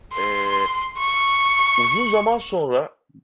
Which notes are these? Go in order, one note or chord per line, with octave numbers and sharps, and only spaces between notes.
C6
C#6